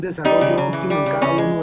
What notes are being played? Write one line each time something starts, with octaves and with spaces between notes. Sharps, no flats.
G3 D#4
C#3
C#3
E3
G3
C#3
C#3 C#4
G#3